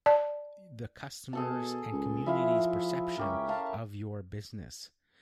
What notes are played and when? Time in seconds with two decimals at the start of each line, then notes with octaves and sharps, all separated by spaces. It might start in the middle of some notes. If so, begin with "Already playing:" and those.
0.06 D5 A5
1.33 B2 G#4 A4 A5
1.92 C#2
2.26 F3 E4 E5 F5
3.18 C#2 C#4 G4 A#4
3.48 E5 F5 A5